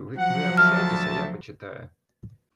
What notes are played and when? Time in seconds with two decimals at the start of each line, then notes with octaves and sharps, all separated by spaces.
0.18 F3 F#3 F#5
0.57 D2 E5 A5 F6